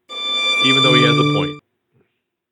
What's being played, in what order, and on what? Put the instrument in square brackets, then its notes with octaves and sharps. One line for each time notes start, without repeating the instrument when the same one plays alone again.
[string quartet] D6
[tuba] D3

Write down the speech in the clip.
even though he has a point.